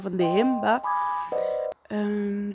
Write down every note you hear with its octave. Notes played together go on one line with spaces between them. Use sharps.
D#5 G5 C6
G#5 B5 D6 D#6 G#6
B4 C5 D5 D#5 F#5